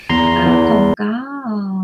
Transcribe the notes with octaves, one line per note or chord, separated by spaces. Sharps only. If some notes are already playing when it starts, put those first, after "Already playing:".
E2 A#5 C6
E2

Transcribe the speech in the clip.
à, không có ờ,